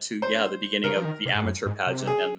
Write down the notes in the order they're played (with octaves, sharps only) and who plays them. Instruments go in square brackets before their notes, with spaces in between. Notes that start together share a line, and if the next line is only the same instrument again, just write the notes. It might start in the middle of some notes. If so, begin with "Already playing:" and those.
[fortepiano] C5
[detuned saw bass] C#3 [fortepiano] A#4
[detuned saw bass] F3
D#3
C3
G#2
F#2
G#2
C3
[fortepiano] G#4